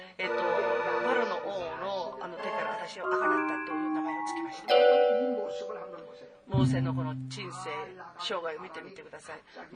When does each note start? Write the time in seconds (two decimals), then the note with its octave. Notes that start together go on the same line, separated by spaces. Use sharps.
0.23 A#2 A#4 B4 D5 A5 D#6
1.48 C3
2.37 G#3 A3 C#5 A5 C6
3.03 F#4 D#5 C6 C#6 D#6 F6
3.19 D#4 G4 G5 A#5 D6 F#6
3.36 C6 G#6 D7 E7
3.70 D#4 G5 C#6
4.05 G#5 A#5 C#6 B6
4.25 E4 G5 B6
4.68 B4 C#5 D5 F#5 G5
6.54 C3 C4